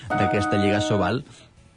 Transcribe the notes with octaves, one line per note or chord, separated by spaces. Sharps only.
D#4 F#5